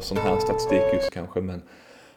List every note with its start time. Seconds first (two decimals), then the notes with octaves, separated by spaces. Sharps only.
0.15 B2 A4
0.69 C#5